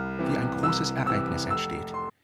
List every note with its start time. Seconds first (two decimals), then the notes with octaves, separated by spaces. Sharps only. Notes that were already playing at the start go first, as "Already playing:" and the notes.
Already playing: C2 F6
0.19 C3 E3
0.63 C2 E6
1.06 C3 E3 E6
1.50 F1 E6
1.94 C6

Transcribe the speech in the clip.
wie ein großes Ereignis entsteht.